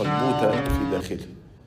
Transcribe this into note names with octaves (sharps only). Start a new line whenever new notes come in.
D3
A#2
C#3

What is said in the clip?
مكبوتة في داخله